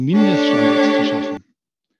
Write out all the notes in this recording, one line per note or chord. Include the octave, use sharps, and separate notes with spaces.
A3 D4 G4 A4 C#5